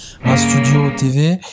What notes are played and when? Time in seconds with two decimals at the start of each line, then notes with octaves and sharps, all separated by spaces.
0.23 G2 C#3 A#3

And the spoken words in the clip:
un studio TV.